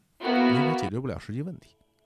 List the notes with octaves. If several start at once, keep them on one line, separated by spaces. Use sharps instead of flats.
A#3 B3 E4 F#4